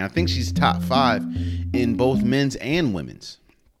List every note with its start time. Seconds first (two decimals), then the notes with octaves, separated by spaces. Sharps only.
0.17 F2
0.56 F3
0.95 B3
1.36 F2
1.74 C#4
2.14 G#3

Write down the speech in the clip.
I think she's top five in both men's and women's